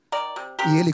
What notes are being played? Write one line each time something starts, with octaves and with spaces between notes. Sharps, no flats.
D#3 A#4 D5
C3
C3 G4 A#4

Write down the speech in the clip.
E ele